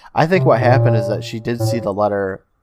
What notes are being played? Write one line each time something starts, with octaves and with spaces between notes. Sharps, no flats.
C3
A2
A#2
A2